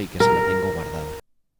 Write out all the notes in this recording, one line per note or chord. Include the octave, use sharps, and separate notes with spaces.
A#4